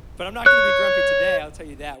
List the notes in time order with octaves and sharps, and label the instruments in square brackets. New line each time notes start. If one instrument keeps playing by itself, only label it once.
[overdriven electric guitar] C#5 [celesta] F#6